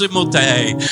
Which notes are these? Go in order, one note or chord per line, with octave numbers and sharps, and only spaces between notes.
B2 D#3
C#3
C#3